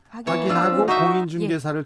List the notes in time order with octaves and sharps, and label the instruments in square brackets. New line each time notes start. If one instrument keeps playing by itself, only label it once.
[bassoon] E3 [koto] C#5 A5
[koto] D4 F4 [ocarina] E6
[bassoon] F3
[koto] D#4 C5 E5 [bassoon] F#4 [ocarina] C#6